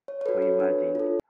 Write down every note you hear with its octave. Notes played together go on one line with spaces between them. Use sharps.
C#5
C#5
F#4 A4 B4
C#5
D4
F4 A4